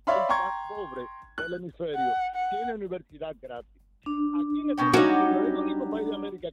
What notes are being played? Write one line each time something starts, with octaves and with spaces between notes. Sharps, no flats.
C#5 D5 E5 F5 B5 C6
G5 A#5 C6 C#6 G#6
F#6
F#5
F#5
D4
B2 C#4 G5
F#3 G3 C#4 D#4 F#4 G4